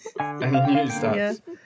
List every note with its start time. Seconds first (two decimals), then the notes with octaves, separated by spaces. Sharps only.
0.20 D3 G#5
0.43 D3
0.54 F5
0.65 D3 G5
0.75 F5
0.90 A#3 G5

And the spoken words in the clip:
any news stats?